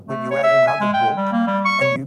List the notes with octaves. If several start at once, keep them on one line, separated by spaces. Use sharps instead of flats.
A3
C#5
E5
G#5
G#3
G5
G3
A#3
G3
C#6
C#5